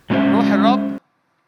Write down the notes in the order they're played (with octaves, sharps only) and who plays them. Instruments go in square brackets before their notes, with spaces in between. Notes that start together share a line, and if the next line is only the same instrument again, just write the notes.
[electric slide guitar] F#3 G#3 A3 C#4 C5 E5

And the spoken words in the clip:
روح الرب